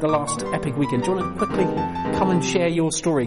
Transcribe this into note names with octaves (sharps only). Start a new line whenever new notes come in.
A#2 D6
C#6
G3 B3
C6
A#2
B5
G3 B3
A#5
F2 D6
D6
C3 D#3 G#3 B3
A5
F2 A5
A5
C3 D#3 G#3 B3
A5
C3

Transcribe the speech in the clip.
the last Epic weekend. Do you want to quickly come and share your story?